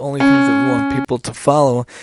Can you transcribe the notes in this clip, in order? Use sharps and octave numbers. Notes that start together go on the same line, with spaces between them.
C#4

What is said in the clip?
only things that we want people to follow